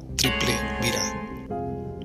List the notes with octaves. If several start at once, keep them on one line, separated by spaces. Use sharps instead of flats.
G#3 A3 C#5 F#5 G#5 C6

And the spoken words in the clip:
triple viral.